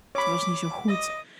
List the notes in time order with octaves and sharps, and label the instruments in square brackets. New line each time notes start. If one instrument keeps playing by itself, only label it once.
[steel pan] C#5 B5 [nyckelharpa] D6
[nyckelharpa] D#5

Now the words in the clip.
het was niet zo goed.